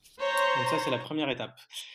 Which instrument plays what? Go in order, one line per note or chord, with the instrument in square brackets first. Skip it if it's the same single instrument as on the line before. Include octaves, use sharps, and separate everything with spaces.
[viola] C5 A#5 [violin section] C#5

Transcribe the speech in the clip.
Donc ça, c'est la première étape.